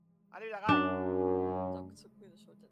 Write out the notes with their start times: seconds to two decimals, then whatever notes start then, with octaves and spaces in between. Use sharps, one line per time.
0.69 F#2 D4